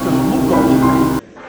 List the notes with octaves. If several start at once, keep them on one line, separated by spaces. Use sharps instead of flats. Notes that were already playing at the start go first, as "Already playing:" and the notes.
Already playing: C2 C#6
C3 D#3
C2
C3 D#3
C2 B5
C3 D#3
C2 C6
C3 D#3